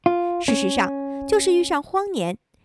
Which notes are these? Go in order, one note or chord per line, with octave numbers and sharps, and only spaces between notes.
F4
C#4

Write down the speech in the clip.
事实上，就是遇上荒年，